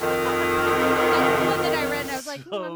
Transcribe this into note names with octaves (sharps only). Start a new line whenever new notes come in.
F2 D#3